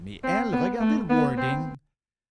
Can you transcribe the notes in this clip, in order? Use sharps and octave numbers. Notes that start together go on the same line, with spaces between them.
C4
B3
A3
B3
C4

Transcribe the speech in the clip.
Mais elle, regardez le wording.